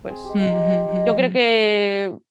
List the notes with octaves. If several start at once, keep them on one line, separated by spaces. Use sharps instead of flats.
C4 G#4
G#3 G4
F4
D#4 G4
G#3 G4
D#4